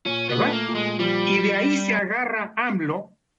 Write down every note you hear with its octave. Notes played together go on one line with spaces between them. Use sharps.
A#2 C#4
B3
A3
A#3
A#2
G#3
F3 G3